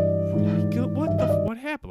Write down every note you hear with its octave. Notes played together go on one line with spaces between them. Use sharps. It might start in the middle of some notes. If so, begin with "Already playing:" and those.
Already playing: G2 E3 D5 D#5
G#2 E3
G2 D#3 F#3 E5
D#5
D5